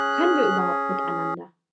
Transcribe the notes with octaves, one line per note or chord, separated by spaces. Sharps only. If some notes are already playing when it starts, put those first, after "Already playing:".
Already playing: C#4 G#4 F#6